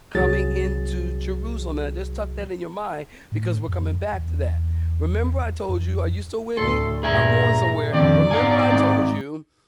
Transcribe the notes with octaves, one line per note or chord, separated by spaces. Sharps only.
C2 F#3 G#4 A6
A2
F2
E2
F2
D2 A2 A4 C6
G2 A#2 G#4 E5 G#5 A#5
F2 D3 D#3 F3 C4 D5
G#2 B3 D#4 F5 G#5
G#3 C4